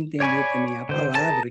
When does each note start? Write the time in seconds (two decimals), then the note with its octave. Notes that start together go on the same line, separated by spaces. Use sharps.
0.20 C#5 D5 G#5 B5 C#6
0.89 D3 C5
1.15 G#4 A#4 A5